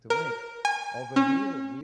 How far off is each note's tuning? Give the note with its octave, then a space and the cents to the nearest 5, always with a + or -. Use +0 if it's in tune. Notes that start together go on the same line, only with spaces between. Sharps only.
A#4 +0
G#5 -25
C#4 -30